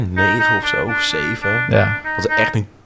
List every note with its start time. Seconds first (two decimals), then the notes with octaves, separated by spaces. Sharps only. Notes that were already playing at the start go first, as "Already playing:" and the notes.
0.17 D#4
0.39 D#4
0.63 D4
0.88 D4
1.11 D4
1.42 D4
1.73 D4
2.05 D#4
2.29 D#4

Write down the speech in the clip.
Negen of zo, zeven? Ja, is echt een